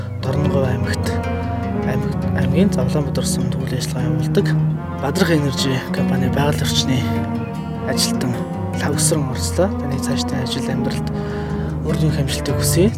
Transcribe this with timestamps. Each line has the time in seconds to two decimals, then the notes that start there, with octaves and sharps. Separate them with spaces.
0.21 F2 F#3
0.60 G#3
0.98 A#3
1.72 D#2 G#3
2.10 F#3
3.23 D#2
3.98 D#3
4.36 D#3
4.74 F2 F3
5.11 F3
5.48 F3
5.86 F#3
6.24 D#2 A#3
6.61 A#3
6.99 A#3
7.37 A#3
7.74 F2 A#3
8.12 F#3
8.50 F#3
8.87 D#3
9.24 F2 A#3
9.63 B3
10.00 B3
10.38 A#3
10.75 D#2 G#3
11.13 G#3
11.88 D#3
12.25 D2 D3